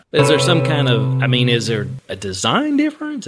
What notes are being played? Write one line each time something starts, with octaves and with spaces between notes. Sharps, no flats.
C3 A4 B4 C#5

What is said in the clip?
Is there some kind of? I mean, is there a design difference?